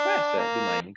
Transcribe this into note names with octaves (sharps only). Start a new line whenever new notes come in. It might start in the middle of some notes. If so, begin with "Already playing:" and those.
Already playing: D4
A#3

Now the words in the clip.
persze, dumáljunk.